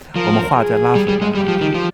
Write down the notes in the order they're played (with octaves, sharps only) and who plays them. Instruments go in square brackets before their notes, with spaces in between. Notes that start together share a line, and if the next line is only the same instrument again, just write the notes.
[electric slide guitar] F3 [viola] A#4
[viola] G#4
[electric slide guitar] G3
G3
G#3
[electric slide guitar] G3 [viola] G4
[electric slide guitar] F3
D#3
F3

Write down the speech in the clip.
我们话再拉回来哈，